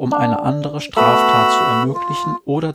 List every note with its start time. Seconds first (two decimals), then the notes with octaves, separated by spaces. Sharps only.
0.12 D4
0.97 A3 B3 F#4 B5 E6
1.95 F4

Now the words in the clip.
um eine andere Straftat zu ermöglichen oder